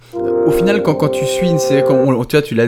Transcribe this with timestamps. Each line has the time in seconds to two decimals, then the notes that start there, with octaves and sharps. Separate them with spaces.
0.15 G2 G3 C4 F4 A#4
0.88 G4 C5
1.63 F2 C3 A#3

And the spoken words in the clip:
euh, au final, quand, quand tu suis une série, quand on- tu vois, tu l'as